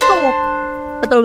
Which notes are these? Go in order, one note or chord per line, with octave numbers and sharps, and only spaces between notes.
D4 C5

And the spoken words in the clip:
itu. Betul